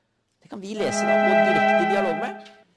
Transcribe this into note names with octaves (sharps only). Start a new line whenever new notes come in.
G#3 E5 G5